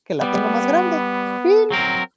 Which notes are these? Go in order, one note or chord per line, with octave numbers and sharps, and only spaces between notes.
G3 B3
F#3 C4 A#4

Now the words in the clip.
que la tengo más grande. Fin,